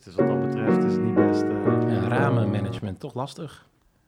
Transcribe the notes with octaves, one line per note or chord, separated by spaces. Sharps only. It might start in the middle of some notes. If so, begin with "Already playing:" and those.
C#3 A#3 F#4 C#5
D#3 F#3 A#3 F#4
G#2 G#3 D#4 F#4 A#4
A#2 A#3 D#4 F#4
A#2 F#3 C#4 A#4 D#5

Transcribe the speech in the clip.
Dus wat dat betreft is het niet best... eh, ja ramenmanagement, toch lastig.